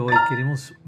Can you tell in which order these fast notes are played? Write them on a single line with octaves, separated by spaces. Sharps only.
A6 A#5 F6